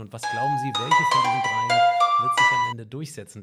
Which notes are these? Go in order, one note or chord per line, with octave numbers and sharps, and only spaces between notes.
G#5
D#6
B5
C6
G5
B5
F5
D6
B5